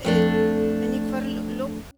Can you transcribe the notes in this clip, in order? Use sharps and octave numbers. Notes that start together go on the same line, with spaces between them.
F2 A3 D4